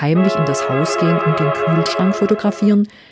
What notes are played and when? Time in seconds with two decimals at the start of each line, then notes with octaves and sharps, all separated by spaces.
0.16 F4 G#4 C#5 E5